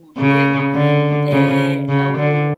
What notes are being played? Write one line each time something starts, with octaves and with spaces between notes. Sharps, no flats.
C#3
D3
C#3
C#3
D3